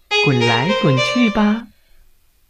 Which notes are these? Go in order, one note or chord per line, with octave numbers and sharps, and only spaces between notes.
G#4
A#4
C5
D5